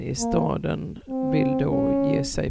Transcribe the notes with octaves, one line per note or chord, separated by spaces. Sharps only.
A#3
C4
C#4